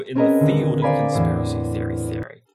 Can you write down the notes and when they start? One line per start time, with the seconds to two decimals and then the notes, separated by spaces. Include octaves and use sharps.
0.15 C4 C#4 G#4 A#4 B4 D#5
0.40 D#1 D3
0.82 C5 D5 F5 G#5 A#5 B5
1.13 E2 A2 C5